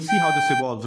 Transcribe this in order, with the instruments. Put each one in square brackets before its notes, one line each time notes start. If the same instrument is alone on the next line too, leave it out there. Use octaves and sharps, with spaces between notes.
[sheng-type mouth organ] G5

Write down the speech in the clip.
see how this evolves,